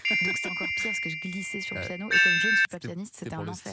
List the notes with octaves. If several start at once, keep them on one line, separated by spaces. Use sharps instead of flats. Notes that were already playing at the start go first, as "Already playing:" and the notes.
C7 D7 F7
G6 A6 C#7 E7 F7